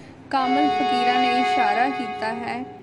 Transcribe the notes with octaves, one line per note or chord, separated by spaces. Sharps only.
F#4 G#4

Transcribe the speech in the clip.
ਕਾਮਲ ਫਕੀਰਾ ਨੇ ਇਸ਼ਾਰਾ ਕੀਤਾ ਹੈ